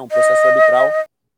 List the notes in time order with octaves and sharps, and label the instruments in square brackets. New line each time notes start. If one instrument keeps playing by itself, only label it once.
[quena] D#5